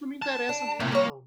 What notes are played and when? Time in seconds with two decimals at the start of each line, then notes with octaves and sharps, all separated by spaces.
0.22 A5
0.49 D4
0.80 A2 C3 A3 A#3
0.92 G3 A#3 C#5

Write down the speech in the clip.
não me interessa muito, não.